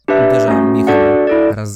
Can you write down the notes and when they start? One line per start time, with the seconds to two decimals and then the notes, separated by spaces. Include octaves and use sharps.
0.08 D4 G4 B4 E5
0.48 A3 C#4 F#4
0.87 D4 F#4 A4 D5 F#5
1.27 E4 A4 D5